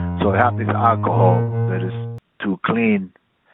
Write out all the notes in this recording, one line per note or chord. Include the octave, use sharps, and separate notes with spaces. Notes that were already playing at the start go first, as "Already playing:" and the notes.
Already playing: F2
G#2
A#2
A#2